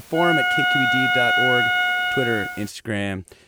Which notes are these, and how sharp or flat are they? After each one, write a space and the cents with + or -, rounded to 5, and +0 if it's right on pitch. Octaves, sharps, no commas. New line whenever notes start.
F#5 -35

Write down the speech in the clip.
forum at kqed.org, Twitter, Instagram,